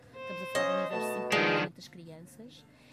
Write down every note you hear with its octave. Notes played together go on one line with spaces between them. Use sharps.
C5
C#4 D#5
B2 A3 A5
D#3 F3 G#3 D4 G#4